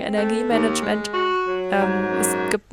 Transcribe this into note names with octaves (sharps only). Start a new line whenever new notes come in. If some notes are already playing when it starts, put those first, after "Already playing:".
Already playing: C4
A3
D#2
G#3
F#4
F#3
G#2
F#2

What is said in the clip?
Energiemanagement. Ähm, es gibt